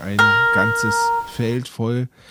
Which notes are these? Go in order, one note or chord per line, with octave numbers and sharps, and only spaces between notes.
A#4